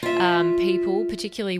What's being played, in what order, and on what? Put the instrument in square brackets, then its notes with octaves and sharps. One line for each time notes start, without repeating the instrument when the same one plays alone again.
[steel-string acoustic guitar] F4 E5